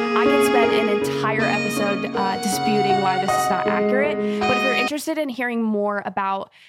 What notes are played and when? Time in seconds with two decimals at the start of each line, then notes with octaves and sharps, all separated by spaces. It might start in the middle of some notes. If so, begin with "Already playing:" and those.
Already playing: A#3 G#4
0.26 C#4
0.63 A#4
1.01 C#3
1.38 A#3 D#5
1.77 C#4
2.14 A#4 F#5
2.52 C#3
2.90 F#4
3.28 D#5
3.66 G#3
4.04 G#3
4.41 F#4 D#5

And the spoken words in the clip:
I could spend an entire episode uh, disputing why this is not accurate. But if you're interested in hearing more about